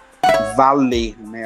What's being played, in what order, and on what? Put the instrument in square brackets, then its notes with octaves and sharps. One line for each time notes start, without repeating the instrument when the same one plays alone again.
[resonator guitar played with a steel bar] F#5
E5
C#5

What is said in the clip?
valer, né?